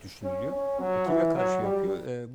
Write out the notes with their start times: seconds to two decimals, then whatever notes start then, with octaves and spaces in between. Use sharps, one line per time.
0.23 C#4
0.51 C#4
0.79 F#3
1.07 E3
1.35 F#3
1.63 G3